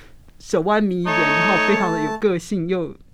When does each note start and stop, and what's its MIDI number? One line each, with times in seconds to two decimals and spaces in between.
1.07 2.15 57
1.07 1.78 63
1.07 1.81 73
1.07 2.15 81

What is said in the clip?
手腕迷人，然后非常的有个性，又